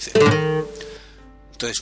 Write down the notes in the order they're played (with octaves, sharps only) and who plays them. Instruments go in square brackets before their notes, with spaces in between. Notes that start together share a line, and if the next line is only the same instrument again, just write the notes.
[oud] A3
D3
A2
D#3